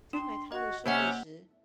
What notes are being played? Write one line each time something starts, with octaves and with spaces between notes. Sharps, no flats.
D4 C6
F#4 D#5
C3 A#3 C#4 F#5 G#5